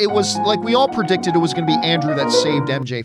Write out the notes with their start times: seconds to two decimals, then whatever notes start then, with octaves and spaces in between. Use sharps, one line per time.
0.09 G#2 F#5
0.35 F3 G#5
0.61 A#3
0.88 D#4 F#5
1.02 F#5
1.15 F#2 F#5
1.28 G#5
1.41 F#3 F#5
1.55 F#5
1.68 A#3 G#5
1.82 F#5
1.94 D4 F5
2.08 D#5
2.20 A#2 A#4
2.33 B4
2.47 D3 A#4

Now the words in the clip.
it was like we all predicted it was going to be Andrew that saved MJ